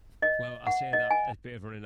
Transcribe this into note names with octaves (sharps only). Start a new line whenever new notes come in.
D#5
F#5
D#5
G#5